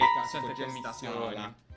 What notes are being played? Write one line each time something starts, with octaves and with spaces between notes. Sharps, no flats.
A#5 B5 B6